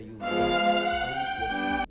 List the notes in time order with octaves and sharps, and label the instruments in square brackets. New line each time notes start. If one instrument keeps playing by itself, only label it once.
[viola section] F3 G#3 B3 F5
F#5
G5
G3 B3 D4